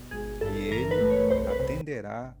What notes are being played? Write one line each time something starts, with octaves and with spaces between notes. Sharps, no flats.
G#1 G#4
G2 A4
E3 A#4
B4
A3
C#5
C2 C5
B4
C3